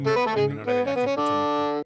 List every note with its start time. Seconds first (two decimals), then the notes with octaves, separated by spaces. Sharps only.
0.06 A3 A4
0.16 B3 B4
0.26 A3 A4
0.36 G#3 G#4
0.66 B3
0.86 C#4
0.96 B3
1.06 C#4
1.16 D3 D4